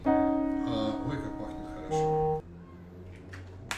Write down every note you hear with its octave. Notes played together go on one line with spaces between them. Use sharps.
C#4 D#4 F#5
D#3